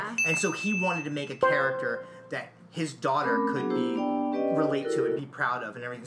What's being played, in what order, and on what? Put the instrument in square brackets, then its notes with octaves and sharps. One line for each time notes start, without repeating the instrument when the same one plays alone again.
[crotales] E7
[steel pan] C5
[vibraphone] A3 C4 C#4 A#4 B5 D6
F#3 B3 D4 F#4 G#4
A#3 B3 E4 G4 C5
B3 D4 D5 G5
C#4 G4 B4 D5 D#5 G5
E4 F#4 A4 A#4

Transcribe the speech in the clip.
killed. And so he wanted to make a character that his daughter could be relate to and be proud of and everything.